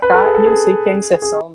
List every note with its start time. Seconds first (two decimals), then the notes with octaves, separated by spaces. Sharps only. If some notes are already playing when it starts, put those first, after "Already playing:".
0.02 B4
0.14 A4
0.24 G#4
0.34 A4
0.46 G#4
1.22 G#4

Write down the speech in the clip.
cá e eu sei que a inserção